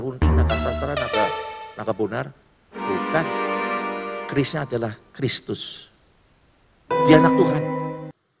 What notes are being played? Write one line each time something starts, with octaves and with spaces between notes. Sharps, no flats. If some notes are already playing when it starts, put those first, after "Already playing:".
D#2
E5
D5
A4
G3 G#3 B3 D4 F4 A#4
D#3 C4 B4